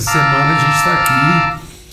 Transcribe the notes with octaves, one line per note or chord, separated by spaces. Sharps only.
F5 A5 A#5 D6 E6 F6